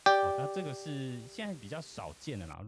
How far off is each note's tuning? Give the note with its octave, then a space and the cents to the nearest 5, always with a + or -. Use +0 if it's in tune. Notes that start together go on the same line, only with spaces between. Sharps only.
G4 +0 D5 -5 G5 +0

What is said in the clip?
哦，它这个是现在比较少见的啦。